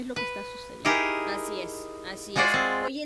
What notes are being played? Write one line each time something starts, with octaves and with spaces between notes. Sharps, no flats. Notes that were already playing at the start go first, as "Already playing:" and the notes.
B4
D#4 E4 G4 G#4 A#4
G#3 F4 F#4 G#4 D5
C4